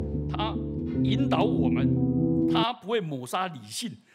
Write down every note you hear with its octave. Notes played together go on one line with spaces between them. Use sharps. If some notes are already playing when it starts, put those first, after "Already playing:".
Already playing: D2 D3 A3
D3
E4
A3
E2
C3
B3
E3
E2
C3
B3
E3
E3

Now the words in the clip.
他引导我们。他不会抹杀理性，